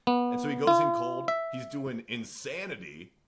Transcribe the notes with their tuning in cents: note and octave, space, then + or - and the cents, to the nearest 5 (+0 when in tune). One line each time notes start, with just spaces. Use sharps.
B3 -20
F4 -45
E5 +0